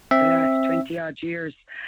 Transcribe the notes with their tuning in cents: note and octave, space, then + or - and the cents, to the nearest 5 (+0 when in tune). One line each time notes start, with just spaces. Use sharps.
C4 +20 E5 +0